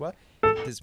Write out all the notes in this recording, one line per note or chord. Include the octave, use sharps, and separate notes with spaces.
A4